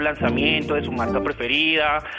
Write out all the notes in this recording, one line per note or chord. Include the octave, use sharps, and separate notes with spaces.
F2 D3 G3 A#3 F4
G3 D4 G4 D5